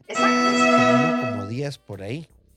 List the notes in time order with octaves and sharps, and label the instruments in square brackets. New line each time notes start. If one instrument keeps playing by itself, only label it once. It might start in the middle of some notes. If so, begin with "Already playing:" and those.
[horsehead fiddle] B3 E5